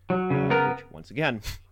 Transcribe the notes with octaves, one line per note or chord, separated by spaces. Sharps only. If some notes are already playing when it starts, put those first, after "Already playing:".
F#3
C#3
B3 A#4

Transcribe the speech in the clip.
uh, which once again,